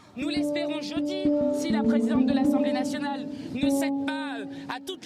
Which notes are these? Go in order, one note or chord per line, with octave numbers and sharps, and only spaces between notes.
D4
D4
D4
D4
C4
A3
A#3
C4
C#4
D4
C#4